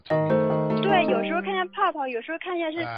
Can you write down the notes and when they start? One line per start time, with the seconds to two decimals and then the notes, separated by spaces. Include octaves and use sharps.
0.10 D#3 D#5
0.30 A3 C5
0.50 D#3
0.70 A3
0.89 D#4
1.08 G3